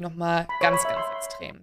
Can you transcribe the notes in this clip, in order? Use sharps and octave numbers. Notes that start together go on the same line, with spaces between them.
B5
C#5
B5
E5
C6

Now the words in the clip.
noch mal ganz, ganz extrem.